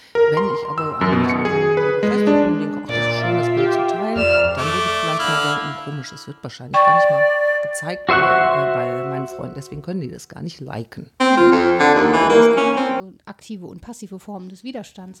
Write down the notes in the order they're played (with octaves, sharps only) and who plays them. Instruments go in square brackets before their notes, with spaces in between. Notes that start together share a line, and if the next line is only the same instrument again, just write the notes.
[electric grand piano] A#4
C6
E6
F#2
B2
C#7
G#4
B4
G#3
D4
[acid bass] A#2 [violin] D5
[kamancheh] F4 [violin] E5
[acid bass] G4
[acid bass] F2 [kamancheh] D5 [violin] F6 E7
[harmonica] A3 D6
D3 E4 F5
[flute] D5 [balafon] G5 C#6
[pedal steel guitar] F#4 C5 E5 C#6 F#6
[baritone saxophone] C4
F4
F2
D3
D#2
E3
A#3
C#4
C4